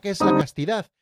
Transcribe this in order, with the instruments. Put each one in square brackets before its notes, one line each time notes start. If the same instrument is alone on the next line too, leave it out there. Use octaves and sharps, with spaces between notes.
[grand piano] D3 G3 C4 D#4 D#6